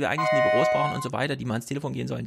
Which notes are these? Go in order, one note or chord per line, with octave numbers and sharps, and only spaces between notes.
D#5 F#5 C6